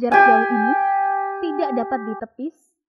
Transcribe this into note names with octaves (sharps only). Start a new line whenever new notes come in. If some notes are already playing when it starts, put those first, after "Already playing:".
G4 G#5